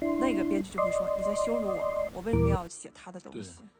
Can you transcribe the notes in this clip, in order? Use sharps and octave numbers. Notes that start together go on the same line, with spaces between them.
D4 E4 C6
D5 D#5 C6
D#2 A#2 E3 A#4 D6